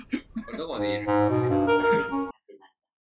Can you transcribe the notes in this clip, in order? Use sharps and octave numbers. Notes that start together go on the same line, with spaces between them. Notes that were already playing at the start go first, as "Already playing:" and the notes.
G#2
G#2
B2
G2
A#4
A#4
C#4